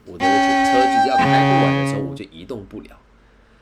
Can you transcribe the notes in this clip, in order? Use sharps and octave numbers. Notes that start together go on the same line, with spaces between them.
C#4 G5
C#3